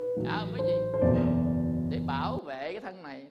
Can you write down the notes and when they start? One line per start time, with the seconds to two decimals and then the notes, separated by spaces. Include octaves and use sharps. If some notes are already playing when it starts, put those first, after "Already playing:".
Already playing: B4
0.17 A1 A2 F#3
0.59 C5
0.94 C5
1.01 F#1 E2 B2 A3 D5